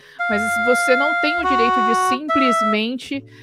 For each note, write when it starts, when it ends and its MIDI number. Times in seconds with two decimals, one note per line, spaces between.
0.19 1.41 77
1.44 2.14 66
2.29 2.73 76